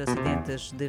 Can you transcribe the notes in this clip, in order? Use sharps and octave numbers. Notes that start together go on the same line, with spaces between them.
B2
C3
E2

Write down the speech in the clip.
acidentes de